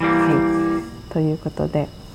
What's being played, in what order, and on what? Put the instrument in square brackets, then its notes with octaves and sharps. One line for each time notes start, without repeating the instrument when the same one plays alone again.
[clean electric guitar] E3 G3 A#3